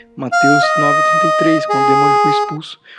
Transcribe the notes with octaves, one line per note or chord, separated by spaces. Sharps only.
F5
D#5
G#4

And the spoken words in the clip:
Mateus 9,33, quando o demônio foi expulso,